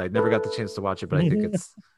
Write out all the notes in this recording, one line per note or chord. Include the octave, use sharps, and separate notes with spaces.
A4 B4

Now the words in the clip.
I never got the chance to watch it, but I think it's